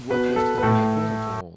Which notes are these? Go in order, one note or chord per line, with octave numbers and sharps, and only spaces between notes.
B2 B4
A4
B4
A2 A4